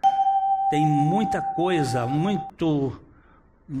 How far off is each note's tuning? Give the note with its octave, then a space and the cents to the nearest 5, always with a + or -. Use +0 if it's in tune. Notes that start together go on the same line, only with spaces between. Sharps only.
G5 -10